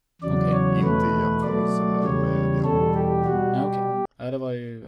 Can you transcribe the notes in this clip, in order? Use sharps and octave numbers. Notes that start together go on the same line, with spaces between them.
E2 C#3 F#3 D5
C#5
E2 B2 A3 B4
B2 F#3 A3 D5
E2 C#3 G3 C#5
E2 B2 G3 A4
G4
B2 G3 F#4
G4